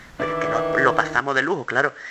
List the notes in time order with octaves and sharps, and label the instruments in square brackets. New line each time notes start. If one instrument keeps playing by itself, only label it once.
[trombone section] D#3 [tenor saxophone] E3 [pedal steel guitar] D4 E4 D5 [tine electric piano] E5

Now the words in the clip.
pero que no lo pasamos de lujo, claro,